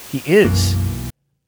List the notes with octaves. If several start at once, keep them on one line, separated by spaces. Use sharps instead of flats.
B1 F#2 E3 A#3